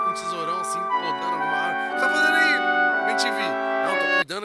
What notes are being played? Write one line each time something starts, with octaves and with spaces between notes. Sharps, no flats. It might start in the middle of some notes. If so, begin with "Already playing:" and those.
Already playing: A3 E4 G4 D6
D6
A3 C#4 F#4 B5
G5
G3 B3 D4 F#4 F#5
A3 C#4 E4 G4
E5
G3 D4 F#4 C#5